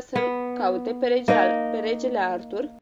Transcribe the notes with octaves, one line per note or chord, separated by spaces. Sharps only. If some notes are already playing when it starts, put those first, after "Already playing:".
B3
A#3 D#4 D#5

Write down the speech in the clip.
să-l caute pe, regele, pe regele Artur,